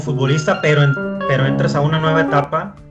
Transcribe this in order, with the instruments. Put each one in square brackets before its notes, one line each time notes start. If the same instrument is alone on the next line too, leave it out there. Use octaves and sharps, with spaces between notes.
[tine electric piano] B2
F6
F6
G3
C#5
C#2
A1
A#4
C#4
G4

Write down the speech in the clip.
futbolista, pero, pero entras a una nueva etapa